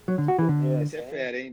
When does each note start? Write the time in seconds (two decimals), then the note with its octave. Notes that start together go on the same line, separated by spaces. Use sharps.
0.08 F#3
0.18 D3
0.28 F#4
0.38 E3
0.49 D3